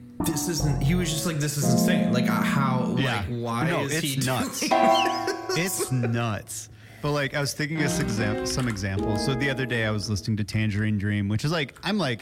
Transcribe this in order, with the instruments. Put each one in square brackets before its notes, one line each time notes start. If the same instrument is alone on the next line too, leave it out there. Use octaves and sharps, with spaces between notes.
[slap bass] F#3 D4
F1
A2
[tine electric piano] F3 G#3 A#3
[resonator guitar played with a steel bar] B3 E4 F4 C#5 E5 G5
[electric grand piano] D#3 F3 D#4
G3
C4 F#4 C5
[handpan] A3 A#3 D#4 E4 G#4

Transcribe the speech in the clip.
this isn't. He was just like, this is insane. Like, uh, how? Yeah. Like, why No, is it's he nuts. doing it's nuts. But like I was thinking of some, exam- some examples. So the other day I was listening to Tangerine Dream, which is like I'm like